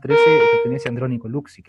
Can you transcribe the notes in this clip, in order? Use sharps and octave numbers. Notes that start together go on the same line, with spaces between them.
A#4